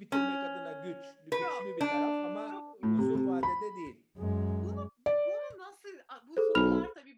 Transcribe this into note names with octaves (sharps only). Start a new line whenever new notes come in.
C#4
B4
D4
A2
C3
C3
B5
F#2 G#3
D5
G#4 A4 C5
B1 B5 F6 F7